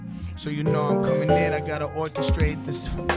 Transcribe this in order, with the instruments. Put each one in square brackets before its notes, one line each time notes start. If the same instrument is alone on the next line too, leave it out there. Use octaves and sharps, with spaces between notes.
[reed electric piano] G3 B4 [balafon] A4
[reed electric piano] G3 A#3
[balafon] C5
[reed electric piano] F2 [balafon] A4 D5 G5
[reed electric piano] C4 G#4 C#5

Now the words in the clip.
So you know I'm coming in, I gotta orchestrate this